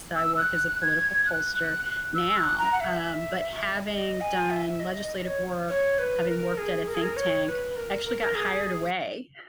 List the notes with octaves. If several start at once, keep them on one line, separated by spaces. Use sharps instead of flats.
E6
F#6
G#6
F#6
F#6
F#6
E6
F#6
A#5
F#5
E5
D#5
G#5
E5
D#5
D#5
C#5
C#5
B4
A#4
G#4
A#4
G#4
A#4
C#5
B4
A#4
A#4
G#4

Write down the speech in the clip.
So I work as a political pollster now. Um, but having done legislative work, having worked at a think tank, I actually got hired away